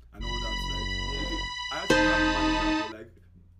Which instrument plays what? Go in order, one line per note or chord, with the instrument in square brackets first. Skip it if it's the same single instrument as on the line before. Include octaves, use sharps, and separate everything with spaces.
[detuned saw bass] F#1 [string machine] B5
[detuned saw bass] E1 [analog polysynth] D#4 A5 D#6 [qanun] C5